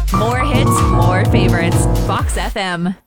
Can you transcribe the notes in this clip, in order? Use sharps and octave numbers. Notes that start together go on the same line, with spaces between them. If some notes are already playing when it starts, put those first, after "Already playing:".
A1 D6
D6
G#2 F3 A#3
C#6
D6
C#6
A1
G#2 F3 A#3
A1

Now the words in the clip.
More hits, more favorites. Fox FM.